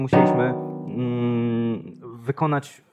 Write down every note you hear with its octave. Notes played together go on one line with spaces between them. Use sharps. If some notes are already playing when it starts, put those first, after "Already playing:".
D#3 F#3 B3 D4